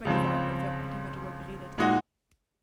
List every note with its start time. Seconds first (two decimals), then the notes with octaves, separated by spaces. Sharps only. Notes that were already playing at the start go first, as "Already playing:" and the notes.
0.05 C#2 C#3 F3 C4
1.78 A#2 G#3 D#4 F#4